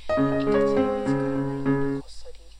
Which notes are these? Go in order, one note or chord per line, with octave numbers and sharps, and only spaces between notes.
D#5
C#3
D#5
G#3
C#5
C4 C5
C#3
C#3
C#3